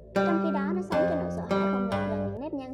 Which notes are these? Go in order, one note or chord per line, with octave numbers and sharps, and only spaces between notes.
G3
F2
G3
G2